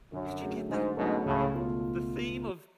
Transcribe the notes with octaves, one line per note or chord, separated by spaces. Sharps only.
F#2 D3
F#3 A3 C#4 G#4
G#2 D3
G#2 B2 F#3 A3 C#4 G#4
C#2 A2 C#3
B2 A3 F4 A4